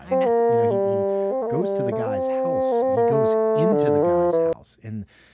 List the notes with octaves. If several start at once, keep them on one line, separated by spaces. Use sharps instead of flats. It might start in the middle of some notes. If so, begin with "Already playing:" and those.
C4
A#3
G3
C4
A3
A#3
G3
A3
C4
A#3
C4
A#3
A3
D3
F3
E3